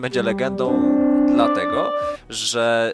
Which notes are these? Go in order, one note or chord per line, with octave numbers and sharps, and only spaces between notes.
G3
C4 D4
D5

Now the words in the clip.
będzie legendą dlatego, że